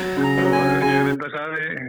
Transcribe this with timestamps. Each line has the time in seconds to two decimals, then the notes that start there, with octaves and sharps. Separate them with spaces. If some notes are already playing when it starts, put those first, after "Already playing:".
Already playing: F#3
0.17 C#3
0.23 A#5
0.38 F#3
0.52 G#5
0.59 C#3
0.81 C#3 G#5